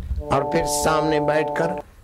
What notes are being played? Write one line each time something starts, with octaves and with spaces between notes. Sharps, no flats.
D3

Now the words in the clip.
और फिर सामने बैठकर